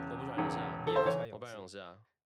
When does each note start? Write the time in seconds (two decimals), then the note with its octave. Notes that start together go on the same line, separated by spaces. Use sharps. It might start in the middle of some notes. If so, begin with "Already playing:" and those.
Already playing: E1 E2 C#3
0.37 E1 E2 C#3
0.87 A4
0.96 C5
1.05 E3 C#5